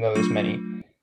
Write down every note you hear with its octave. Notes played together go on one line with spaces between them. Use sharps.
F#3 A3 D4 F4 C#6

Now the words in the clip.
though there's many